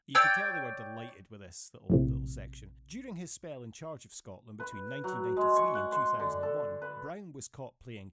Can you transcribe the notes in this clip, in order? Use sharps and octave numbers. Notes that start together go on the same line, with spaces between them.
C#5 D5 G5 E6
A#1 A2 C3
B4
F#3
G#3
C#6
F#5
C6
D3
A4
B4